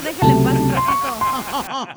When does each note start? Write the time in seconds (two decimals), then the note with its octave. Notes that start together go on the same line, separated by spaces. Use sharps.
0.22 C#2 C3 F#3 A3 A5
0.77 C6
0.88 C#6
1.21 C6